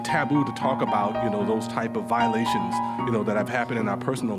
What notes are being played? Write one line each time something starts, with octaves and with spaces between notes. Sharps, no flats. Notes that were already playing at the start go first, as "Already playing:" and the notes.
Already playing: A#2 G#5
G5 A#5
A#2
A#5 C#6
A#2 G#5 B5
G5 A#5
A#2
D#5 G5
A#2
A#2
A#2 G5 A#5
G#5 B5
A#2
G#5 B5
B2 A#5 C#6
B2
B2
B2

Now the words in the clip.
taboo to talk about, you know, those type of violations, you know, that have happened in our personal